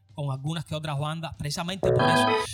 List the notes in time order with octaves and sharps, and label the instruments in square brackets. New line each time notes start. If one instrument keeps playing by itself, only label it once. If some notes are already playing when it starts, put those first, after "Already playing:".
[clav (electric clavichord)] B1
[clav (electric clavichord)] A2 [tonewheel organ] B3 G#5 G6
[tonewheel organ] A4 B5 D#6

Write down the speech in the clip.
con algunas que otras bandas, precisamente por eso.